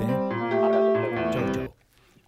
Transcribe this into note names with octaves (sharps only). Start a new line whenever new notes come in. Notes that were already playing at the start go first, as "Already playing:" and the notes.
Already playing: G3
C4
A#2
A#3
A3 G4
G4
A#2
A#3
E2 A3
C3 G3